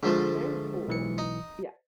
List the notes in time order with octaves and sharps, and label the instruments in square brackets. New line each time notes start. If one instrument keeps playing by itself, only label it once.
[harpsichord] G#2 F3 A3 [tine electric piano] D3
[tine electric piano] B1 E3 C#7
[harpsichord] D#4